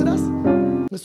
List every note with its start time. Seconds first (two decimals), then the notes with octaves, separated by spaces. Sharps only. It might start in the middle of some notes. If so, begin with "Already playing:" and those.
Already playing: F2 C3 D#3 G3
0.44 C3 G3 C#4 F4